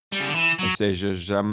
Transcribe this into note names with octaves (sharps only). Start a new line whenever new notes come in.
G3
C#3
D3
E3
F#3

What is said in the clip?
Ou seja, já.